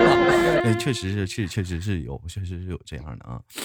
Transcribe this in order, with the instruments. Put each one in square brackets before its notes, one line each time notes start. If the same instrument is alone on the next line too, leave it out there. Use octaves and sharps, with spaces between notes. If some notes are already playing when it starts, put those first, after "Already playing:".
Already playing: [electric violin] F4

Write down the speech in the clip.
哎，确实是，确确实是有，确实是有这样的啊。